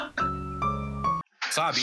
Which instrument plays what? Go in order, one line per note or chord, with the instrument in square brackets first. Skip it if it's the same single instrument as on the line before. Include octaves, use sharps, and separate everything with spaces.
[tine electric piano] C#2 C#3 F#3 C#4 F#4 [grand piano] E6
[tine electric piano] C#2 C#3 G#3 [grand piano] D6
[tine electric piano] E3 [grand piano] C#6